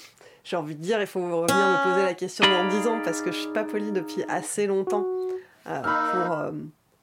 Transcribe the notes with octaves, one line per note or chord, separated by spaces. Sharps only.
C#4
D#4 G#4 D5 F5 B5
F#4
A#3 D#4 B5 E6 F6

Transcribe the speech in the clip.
j'ai envie de dire, il faut revenir me poser la question dans 10 ans parce que je suis pas polie depuis assez longtemps euh, pour, euh,